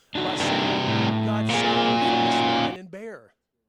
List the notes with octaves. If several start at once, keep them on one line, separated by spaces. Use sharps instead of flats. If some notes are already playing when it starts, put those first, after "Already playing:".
D4 D#4 F#4
G2 C3
A2
A#2 A#3 C4 G#4
C#4 D#4 F#4